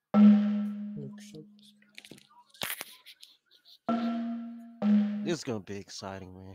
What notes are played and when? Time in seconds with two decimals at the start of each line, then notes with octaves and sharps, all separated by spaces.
0.14 G#3
3.89 A#3
4.82 G#3